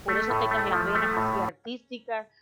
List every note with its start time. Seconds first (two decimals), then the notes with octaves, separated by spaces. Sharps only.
0.08 A3
0.30 A2
0.51 A3
0.73 F3
0.95 A3
1.17 A2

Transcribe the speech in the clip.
por eso tengas las venas así artísticas?